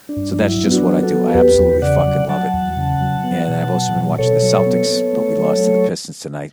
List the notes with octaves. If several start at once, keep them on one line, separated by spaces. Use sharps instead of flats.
D4
G2
D4
F#3 E4
B3
D4 F#4
F#3
F#4 A4
B3
E2 G4 B4
E2
C#3 D5 F#5
F#3
F#3 F#5 A5
E2
C#3
F#3
B3
B2
F#3
B2
B2 A4 C#5
F#3
B3
B3
A3
F#3
A3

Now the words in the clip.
So that's just what I do. I absolutely fucking love it. And I've also been watching the Celtics, but we lost to the Pistons tonight.